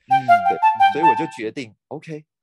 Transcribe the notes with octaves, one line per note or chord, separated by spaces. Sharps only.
G5
F5
G5
A5
G5
A5